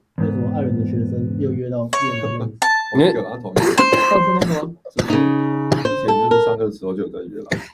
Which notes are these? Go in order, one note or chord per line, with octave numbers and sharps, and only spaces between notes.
E2 G#2 B3
C#5
A5
C5
C#3 D#4
C5
A4
A#4